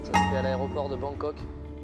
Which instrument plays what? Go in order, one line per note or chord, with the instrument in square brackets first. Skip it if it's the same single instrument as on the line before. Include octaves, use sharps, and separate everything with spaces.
[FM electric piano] F#2 [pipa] G#4 A#5